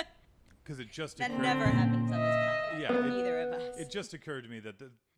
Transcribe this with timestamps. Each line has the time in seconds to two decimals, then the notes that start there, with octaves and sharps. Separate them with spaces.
1.26 D3 C4
1.65 A#2 A#3 C#4
2.11 D#5 E5
2.89 B3